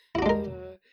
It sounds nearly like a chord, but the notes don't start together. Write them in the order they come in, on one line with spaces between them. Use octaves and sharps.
E4 F#4 D4 G#3 A#4